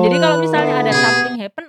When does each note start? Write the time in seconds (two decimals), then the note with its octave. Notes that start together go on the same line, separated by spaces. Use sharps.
0.12 F#6
0.56 B3 E4
0.91 B2 G4 G#4 B5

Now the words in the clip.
Jadi kalau misalnya ada Oh. something happen,